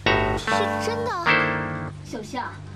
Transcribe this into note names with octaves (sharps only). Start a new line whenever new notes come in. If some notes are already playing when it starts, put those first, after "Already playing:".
G1 A2 D#4 F#4 E5 A#5
G2 A3
D#3 A#3 D4 E4 A4 C5